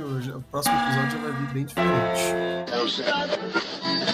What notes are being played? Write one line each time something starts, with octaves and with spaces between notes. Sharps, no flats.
A#3
F2 F4 E5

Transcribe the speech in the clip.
O, próximo episódio já vai vir bem diferente.